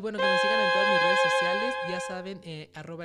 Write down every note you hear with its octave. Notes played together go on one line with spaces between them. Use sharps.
C5 G#5